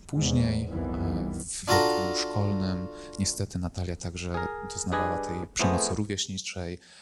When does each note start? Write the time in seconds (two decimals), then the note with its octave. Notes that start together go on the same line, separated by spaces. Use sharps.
0.17 E2 G#2
0.67 C2 F2 D#3 E3 G3 B3
1.68 D4 F4 F#4 A4 A#5
4.34 G#4 A#4
4.92 G2 D4 G#4 B4 D#5 G#5
5.59 F2 A3 B3 G#4 C5 G#5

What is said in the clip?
Później e, w wieku szkolnym niestety Natalia także doznawała tej przemocy rówieśniczej,